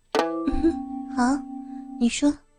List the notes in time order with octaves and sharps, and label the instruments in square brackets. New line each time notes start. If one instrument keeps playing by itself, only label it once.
[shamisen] D3 E3 [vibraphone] E4 C5 D6
[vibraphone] B3 C#4 G5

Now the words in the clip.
嗯，好，你说，